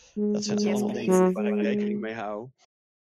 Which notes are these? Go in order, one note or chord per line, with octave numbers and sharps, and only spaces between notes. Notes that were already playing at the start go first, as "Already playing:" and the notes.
G#3
G#3
F#3
G#3